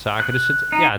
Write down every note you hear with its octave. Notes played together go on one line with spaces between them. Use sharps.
F#6
D#4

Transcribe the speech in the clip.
zaken. Dus, het, ja,